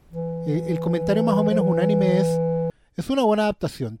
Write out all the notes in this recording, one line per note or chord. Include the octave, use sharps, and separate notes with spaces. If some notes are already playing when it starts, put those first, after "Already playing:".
E3
F3
E3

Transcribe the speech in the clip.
eh, el comentario más o menos unánime es, es una buena adaptación.